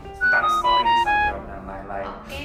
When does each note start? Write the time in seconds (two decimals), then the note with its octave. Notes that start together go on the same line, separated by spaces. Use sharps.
0.21 F#6
0.42 D#6
0.63 B5
0.84 A#5
1.06 G#5